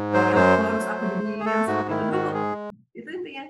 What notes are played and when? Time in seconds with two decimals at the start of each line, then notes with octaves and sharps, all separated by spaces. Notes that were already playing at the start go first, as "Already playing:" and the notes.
Already playing: G#2
0.14 F#3 C5
0.36 F#2 C5
0.58 A3
0.79 F#3
1.02 A3
1.24 A3
1.40 G#4
1.45 A3 A4
1.67 G#2 F#4
1.89 D#3 E4
2.12 G#2 F#4
2.34 G#3 G#4